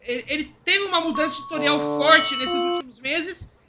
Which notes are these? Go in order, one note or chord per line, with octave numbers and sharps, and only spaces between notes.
C#6
D3
E6 C#7 F#7
F4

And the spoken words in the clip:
Ele teve uma mudança editorial forte nesses últimos meses